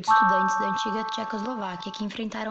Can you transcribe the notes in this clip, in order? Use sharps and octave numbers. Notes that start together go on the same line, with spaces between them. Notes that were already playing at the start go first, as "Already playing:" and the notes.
A5 C#6 D6 E6 G6